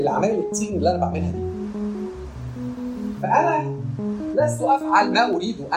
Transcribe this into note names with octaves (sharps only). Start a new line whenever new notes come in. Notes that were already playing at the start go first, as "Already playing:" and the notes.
G#3
G#4
G#3
F2
F3
F2
F#4
G#3
G#3
F#4
C#2
B2
B3
B3
G#3
C#3
G#4
C#3
A#2
G#3
D#4
A#2
D#4
D#4
B3